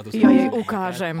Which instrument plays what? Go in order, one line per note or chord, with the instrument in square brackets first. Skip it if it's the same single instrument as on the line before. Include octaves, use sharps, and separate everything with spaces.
[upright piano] C4